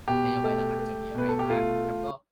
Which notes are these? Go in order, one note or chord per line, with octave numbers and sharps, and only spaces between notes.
B2 G4
A3
A3
B2 B4
A4
G4
A3 F4
A3